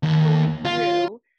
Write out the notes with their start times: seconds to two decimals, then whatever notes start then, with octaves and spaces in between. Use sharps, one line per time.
0.03 D#2
0.65 F4